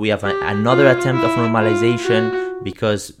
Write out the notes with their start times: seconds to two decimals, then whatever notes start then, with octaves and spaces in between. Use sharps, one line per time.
0.23 G4
0.68 F4
1.12 E4
1.58 F4
2.03 F#4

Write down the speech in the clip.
we have a, another attempt of normalization because